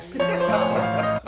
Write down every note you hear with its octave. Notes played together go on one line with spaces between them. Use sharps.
F3 C#5
C5
A2
C#5
A1
F5
D#5